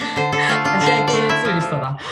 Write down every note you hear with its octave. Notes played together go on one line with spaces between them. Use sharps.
D4
D3 C5
D3 A4
A3 F4
D4 F4
D3
C5
D3
D5
A3
E4 E5
F3
F3